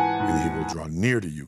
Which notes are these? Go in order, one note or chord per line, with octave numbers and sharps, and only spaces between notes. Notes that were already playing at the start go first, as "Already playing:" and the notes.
Already playing: G#2 E3 F#5 G#5 A5
G#2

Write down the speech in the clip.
and he will draw near to you.